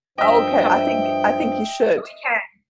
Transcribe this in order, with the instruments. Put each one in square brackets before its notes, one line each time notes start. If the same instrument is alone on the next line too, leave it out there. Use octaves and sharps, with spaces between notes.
[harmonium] G2 F3 [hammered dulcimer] D#5 E5 [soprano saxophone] G5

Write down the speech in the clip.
Oh, okay, I think I think you should. We can.